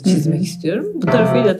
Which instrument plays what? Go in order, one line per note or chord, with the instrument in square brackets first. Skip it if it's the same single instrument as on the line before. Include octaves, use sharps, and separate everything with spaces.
[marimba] F3
[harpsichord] C3 [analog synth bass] F3 [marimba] C5 A5 C#6
[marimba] G#3 F#4 E6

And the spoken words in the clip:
çizmek Hı-hı. istiyorum. Bu tarafıyla